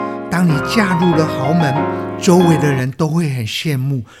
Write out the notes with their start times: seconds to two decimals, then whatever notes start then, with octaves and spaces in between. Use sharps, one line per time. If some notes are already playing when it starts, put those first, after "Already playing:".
Already playing: A#2 G#3 C#4 F4 C6
0.49 C2 C3 F3
0.55 F6
0.63 D#6
0.72 C#6
0.80 C6
0.91 A#5
1.02 G#5
1.12 G#2 D#3 F#3 C4 D#4
1.28 D#5
1.44 F5
1.60 G#5
1.75 G#2 F#3 C#4 F4 A#5
2.39 G#1 F#2 F3 G#5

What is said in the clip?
当你嫁入了豪门，周围的人都会很羡慕，